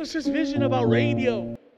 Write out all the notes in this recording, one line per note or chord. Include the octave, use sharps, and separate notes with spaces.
C#4
A#2
A#2
A#2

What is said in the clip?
us this vision about radio.